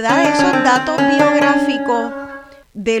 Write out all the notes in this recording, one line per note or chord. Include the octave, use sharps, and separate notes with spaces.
C#4
D4
C#4
C4
C4
C#4
D4
C#4